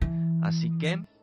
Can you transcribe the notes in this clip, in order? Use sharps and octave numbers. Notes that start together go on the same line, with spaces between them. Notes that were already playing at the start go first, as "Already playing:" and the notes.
E3